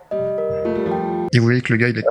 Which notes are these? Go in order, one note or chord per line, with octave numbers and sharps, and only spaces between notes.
G3 D#5
A#4
A3 F4
G3
F3
G5
G3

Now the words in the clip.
Et vous voyez que le gars, il est...